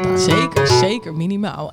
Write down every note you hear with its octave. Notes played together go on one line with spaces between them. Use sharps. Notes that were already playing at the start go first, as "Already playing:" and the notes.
Already playing: F#3
E3
C#3
B2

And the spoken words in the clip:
Daar. Zeker, zeker, minimaal.